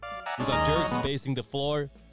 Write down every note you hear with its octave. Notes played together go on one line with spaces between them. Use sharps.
D5 F5
D5 E5 F#5 G#5 A#5
G#3 C#4 D4
D#2 D#4 G#4 D#5 A#5 F6
F#3 D#4 C#5 D#5
B2 G#3 B3